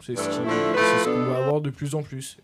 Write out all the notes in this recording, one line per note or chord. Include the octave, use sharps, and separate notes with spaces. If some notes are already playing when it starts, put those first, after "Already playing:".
G2 E3 A3 D4 A4
D3 F3 A3 E4
F3 A3 E4 B4
B2 B3 D4 A4
C4